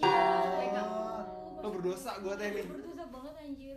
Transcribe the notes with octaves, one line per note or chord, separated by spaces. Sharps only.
F#3 G4 A#5